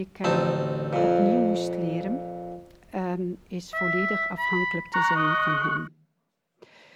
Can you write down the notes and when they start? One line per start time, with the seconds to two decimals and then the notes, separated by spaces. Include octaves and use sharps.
0.24 A1 D2 C4 D#4 A5
0.93 F2 A#2
3.74 E5
4.38 B5
4.94 A#5 C#6 F#6
5.16 D#5